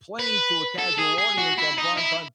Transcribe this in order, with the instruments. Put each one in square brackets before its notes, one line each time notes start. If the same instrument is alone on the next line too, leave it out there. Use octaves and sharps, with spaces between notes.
[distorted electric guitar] B4
A4
G#4
G#4
F#4
E4
D#4
E4